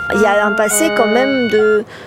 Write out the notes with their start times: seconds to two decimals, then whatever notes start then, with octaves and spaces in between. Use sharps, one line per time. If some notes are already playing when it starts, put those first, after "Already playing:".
Already playing: F5
0.12 A#3
0.41 A3
0.62 F5
0.70 G#3 F#5
1.59 F5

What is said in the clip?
Il y a un passé quand même de,